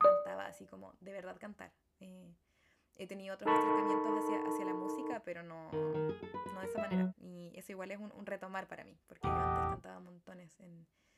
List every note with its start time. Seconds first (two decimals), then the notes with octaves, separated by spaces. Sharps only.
0.01 D5 D#6
3.45 D#4 A4 A#4 A5 B5 C#6
5.72 D#3
5.94 D#3
6.09 G#4
6.23 A4
6.34 B4
6.46 B4
6.63 A#4
6.77 E5
6.91 F#3
9.24 F1 A#1 E2 E3 G4 A4 D#5 F#5